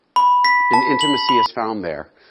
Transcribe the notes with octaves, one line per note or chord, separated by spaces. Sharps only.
B5
B6
A5
F#7
B5